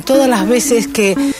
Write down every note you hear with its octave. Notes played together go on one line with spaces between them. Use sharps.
D#4
D#4
C#4
C#4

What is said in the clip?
todas las veces que